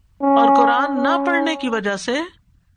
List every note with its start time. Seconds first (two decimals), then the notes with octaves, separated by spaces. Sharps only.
0.22 C#4
0.96 C#4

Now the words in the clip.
اور قرآن نہ پڑھنے کی وجہ سے